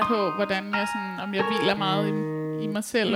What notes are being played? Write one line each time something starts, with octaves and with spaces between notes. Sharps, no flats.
D#4 C6 D#6
G#5 A#5 F6
A4 A#4 G#5 A#5 C#6
D#3